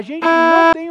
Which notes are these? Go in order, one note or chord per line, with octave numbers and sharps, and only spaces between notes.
E4